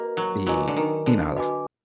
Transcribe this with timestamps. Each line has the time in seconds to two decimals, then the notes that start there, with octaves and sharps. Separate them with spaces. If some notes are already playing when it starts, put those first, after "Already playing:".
Already playing: A#3 F#4 B4 D#5
0.17 F#3
0.46 F#3 F#4 B4 D#5 G#5 D6
0.68 D3
0.77 D#3
1.06 D3
1.37 F#4 B4 D#5 G#5 D6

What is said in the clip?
Y, y nada,